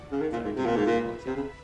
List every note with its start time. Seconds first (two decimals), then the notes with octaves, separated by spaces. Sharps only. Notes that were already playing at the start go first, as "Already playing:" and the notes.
0.12 C#3
0.21 D#3
0.33 A#2
0.45 G#2
0.57 C3
0.66 A#2
0.76 G#2
0.86 A#2
1.27 C3
1.36 C#3